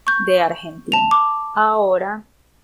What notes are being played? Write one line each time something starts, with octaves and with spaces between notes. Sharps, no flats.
C#6 G6
A5 F7
D6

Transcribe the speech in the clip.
de Argentina. Ahora,